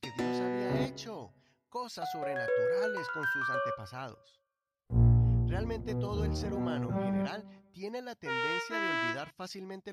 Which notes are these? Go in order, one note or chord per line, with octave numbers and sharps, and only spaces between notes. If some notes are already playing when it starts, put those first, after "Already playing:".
A#5
B2 A6
C2 C#3
F#5
C#5
G#6
B4
F#6
B5
F6
G6
D6
C#5
A#1
F2
B2
D#2
B2
G3
A#4
E4